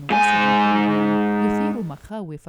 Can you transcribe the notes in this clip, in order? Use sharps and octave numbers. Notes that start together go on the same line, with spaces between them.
G#2 G#5